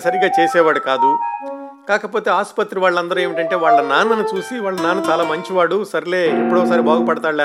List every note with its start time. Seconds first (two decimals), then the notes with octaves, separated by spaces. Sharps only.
0.02 F#5
0.30 G5
0.51 E6
0.98 A#5
1.19 G#5
1.41 C#4
3.13 G4
3.33 E5
3.48 D6
3.65 F5
3.79 A#4
3.93 A4
4.08 A4
4.36 G5
4.77 E4
5.04 F4
5.22 A#4
6.26 E3 F3 A#3 F#4